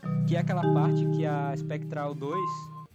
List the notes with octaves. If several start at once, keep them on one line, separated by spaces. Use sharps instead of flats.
B2 D#3 F#3
D#3 D#4 G4 G#5
C6